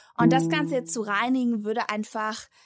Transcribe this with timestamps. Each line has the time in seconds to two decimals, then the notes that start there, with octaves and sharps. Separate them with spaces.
0.20 E3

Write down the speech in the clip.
Und das Ganze jetzt zu reinigen, würde einfach,